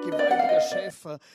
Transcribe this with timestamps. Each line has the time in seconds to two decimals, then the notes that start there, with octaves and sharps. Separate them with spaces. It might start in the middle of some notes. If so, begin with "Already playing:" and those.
Already playing: D4 F#4 B4
0.12 D#5
0.19 D5
0.31 F#5
0.39 F5
0.49 D#5
0.71 D5